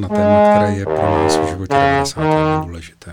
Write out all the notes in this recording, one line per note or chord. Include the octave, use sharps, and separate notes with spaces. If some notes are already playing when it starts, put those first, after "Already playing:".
G#3
D#2
C#3
D#3